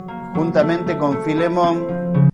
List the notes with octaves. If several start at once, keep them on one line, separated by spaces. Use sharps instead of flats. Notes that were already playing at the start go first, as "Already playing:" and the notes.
Already playing: F#3
A#3
F#3
A3
A3
A3
E4
C4
F3
C#3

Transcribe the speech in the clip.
juntamente con Filemón,